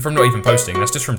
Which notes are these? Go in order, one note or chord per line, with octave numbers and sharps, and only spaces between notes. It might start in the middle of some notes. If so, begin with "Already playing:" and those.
F#4
B4 D#5
F#4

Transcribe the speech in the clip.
from not even posting. That's just from